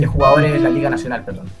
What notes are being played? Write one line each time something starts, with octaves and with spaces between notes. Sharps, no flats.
D#5
E4